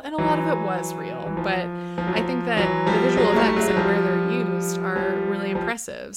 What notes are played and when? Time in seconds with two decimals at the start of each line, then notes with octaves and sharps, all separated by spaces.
0.18 E3 F#3
1.26 E3
1.37 F3
1.98 F3
2.07 F#3
2.17 F3
2.57 E3 F#3
2.87 F3 G3
3.16 F#3 G#3
3.32 A#3
3.36 G3 A3
3.48 G3
3.56 F#3 G#3
3.68 F#3
3.77 F3 G3
4.96 F3 G3
5.55 F3 G3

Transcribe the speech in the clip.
and a lot of it was real, but I think that the visual effects, like where they're used, are really impressive.